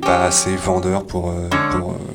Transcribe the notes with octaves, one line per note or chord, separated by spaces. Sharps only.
C#4 G4
D3 G#3 C#4 D4 C#5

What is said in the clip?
pas assez vendeur pour, pour